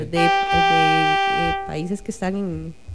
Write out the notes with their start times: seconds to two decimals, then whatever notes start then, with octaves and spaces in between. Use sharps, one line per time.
0.16 G4
0.48 G4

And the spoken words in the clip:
de, de, eh, países que están en,